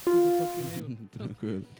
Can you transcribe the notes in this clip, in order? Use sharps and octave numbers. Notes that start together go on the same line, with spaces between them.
F4